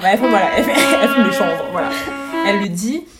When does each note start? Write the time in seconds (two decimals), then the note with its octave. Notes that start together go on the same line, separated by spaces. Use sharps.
0.20 E4
0.72 C#4
1.78 C#4
2.29 E4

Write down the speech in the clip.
Ouais, elle fume, voilà, elle fume le chanvre, voilà. Elle le dit.